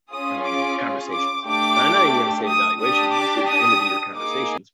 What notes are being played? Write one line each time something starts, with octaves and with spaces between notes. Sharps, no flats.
C#4 F4 G#4 D#6
D6
D6
A3 D4 G4 D6
D#6
D4 G4 D#6
D6
D#6
A#3 D#4 G#4 D6